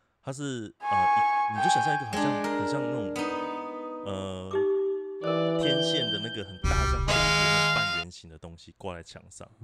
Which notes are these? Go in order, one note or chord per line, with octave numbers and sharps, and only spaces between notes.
G#5 C#6
G5 G#5
G#3 D4
A#4
B3 D#4
D#4 G4 D6
E3 A#4 C5 D5
G6
D1 C2 G3
D#3 G#3 F5